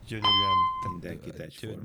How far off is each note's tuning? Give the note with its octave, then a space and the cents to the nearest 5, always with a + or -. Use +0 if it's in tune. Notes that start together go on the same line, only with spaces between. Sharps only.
C6 -20